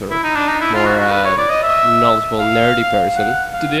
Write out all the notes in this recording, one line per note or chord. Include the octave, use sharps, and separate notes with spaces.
E4
D#4
D4
D#4
E4
F4
F#4
F#4
B4
C#5
D5
D#5
E5
F5
F#5
F5